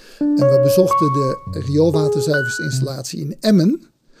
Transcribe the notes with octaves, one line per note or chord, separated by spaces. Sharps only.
D4
C#5
C#6
F#2
G#4
F#6
C3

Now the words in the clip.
En we bezochten de rioolwaterzuiveringsinstallatie in Emmen.